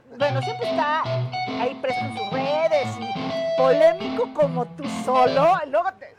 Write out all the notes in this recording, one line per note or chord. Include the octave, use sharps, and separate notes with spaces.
B2 G5
F#5
A3 C4 E5
B2 E5
F#5
A3 C4
A2 F#5
G5
E3 A3 C4
G5
A2 F#5
G5
E3 A3 C4
E5
E3
A3 C4
E3
A3 C4
E5
E3 D5